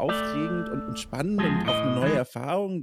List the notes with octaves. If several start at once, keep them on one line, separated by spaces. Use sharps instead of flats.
A3 D5
E2 F3 G#3
A2 D#5
E3 G#3